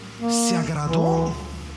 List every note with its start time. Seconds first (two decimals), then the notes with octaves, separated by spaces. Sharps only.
0.19 A#3
0.83 E3